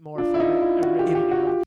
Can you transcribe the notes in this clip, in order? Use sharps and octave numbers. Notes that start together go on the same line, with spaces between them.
D4 F4
E4
D#4
E4
F#4
G4
G4
F#4
G4